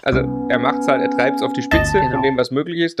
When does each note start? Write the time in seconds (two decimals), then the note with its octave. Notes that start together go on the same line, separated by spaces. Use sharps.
0.12 C2 B3 C#4
1.71 G1 D2 D#5 A5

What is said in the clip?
Also er macht es halt, er treibt es auf die Spitze genau. von dem, was möglich ist.